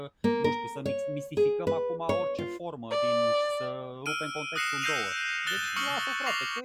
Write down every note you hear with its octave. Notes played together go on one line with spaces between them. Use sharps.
A#3
A#4
C#5
G#4
B4
C#5
F4
D5
E6 F6 D7 D#7
D#6 F#6 A#6 C7 C#7 E7
E6 G6 A#6 C7 D#7 F7
D#6 F#6 A6 E7 G7
C#6 D#6 F6 C#7 F#7
C#6 D6 A#6 C7 F7